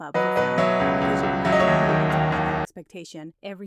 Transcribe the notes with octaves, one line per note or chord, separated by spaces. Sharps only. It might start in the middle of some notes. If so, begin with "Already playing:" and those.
F#3 B4 D#5
B2 B4 D#5
F#3 C#5 E5
C#2
C#2
C#2
F#3 E5
D#5
C#5 E5
D#2
D#3
D#2
D#2